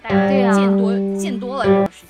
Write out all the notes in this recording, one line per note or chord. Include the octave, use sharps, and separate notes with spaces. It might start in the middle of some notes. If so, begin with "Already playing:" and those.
G3
G3